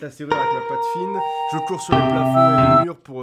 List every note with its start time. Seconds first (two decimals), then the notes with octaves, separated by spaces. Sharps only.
0.32 A#4
1.16 G5 A#5
1.92 C3 G4 E5
2.33 E5 G5 E6
2.58 E2 G2 C3